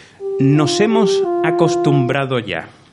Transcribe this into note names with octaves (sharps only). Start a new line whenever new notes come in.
G4
F4
G4
F4